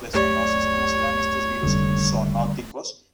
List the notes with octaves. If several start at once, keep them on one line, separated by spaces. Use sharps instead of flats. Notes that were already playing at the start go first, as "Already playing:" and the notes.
C#2 F#2 A3 G4 C#5 D5
F1 D#2 D3 G3